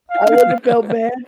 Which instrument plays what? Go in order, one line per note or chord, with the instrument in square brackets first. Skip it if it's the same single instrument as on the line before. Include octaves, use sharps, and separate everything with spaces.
[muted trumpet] F5